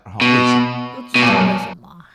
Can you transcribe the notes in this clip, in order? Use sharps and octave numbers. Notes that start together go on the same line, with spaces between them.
B2
B2
A#2
G2
F#2